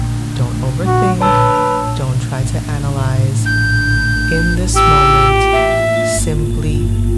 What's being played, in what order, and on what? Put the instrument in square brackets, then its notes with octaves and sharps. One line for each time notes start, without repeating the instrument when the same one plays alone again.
[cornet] F#4
[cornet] B4 [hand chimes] C#5 A5 E6
[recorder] G6
[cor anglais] G4 [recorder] E6
[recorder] E5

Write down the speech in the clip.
don't overthink, don't try to analyze. In this moment, simply